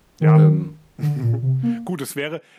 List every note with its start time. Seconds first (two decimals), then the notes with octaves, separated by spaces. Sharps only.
0.21 D#3
1.02 D3
1.23 A#2
1.42 C3
1.63 A#3